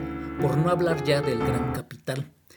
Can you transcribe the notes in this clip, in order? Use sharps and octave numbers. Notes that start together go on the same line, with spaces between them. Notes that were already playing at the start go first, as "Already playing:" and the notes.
Already playing: D2 C#3 E3 A4
F2 D3 F3
G#4
A4
A4
E1 D2 C3 A4